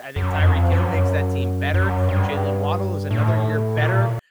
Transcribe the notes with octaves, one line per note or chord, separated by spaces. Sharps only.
F#2
F2
F#2
F#2
G2
A2
A#2